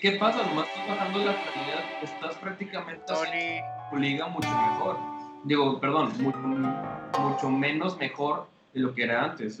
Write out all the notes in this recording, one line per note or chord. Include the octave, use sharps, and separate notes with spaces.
D4 E4 G4 C#5 E5 G5
A4 B4 F#5
C#5 F5 F#5 A5 C#6
B5 F#6 D7
A#2 D#4 D5 C#6 D#7
F#5 G#5 A#5 C6 C#6 E6
C#5 A5 B5 F#6 A#6 B6
D4 F#4
A#3 G4
C3 D#6
C5 F6
G#2 D#3 A#3 F5 G5 D#6
A1
A#3 C4 C#4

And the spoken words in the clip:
¿qué, pasa? Nomás estás bajando la calidad, estás prácticamente Tony. tu liga mucho mejor. Digo, perdón, mucho, mucho menos mejor de lo que era antes.